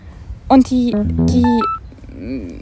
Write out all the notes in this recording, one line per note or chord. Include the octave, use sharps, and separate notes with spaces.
G#3
E2
E2
F2
A5
E6